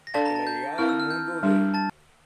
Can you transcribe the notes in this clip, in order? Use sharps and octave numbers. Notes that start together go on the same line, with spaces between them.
A#6
D4 A4 D5 F5 A5 A6
A#5 A#6
A5 A6
G6
C4 E4 A#4 F5 F6
E6
F6
G6
G3 D4 G4 A#4
A5 A6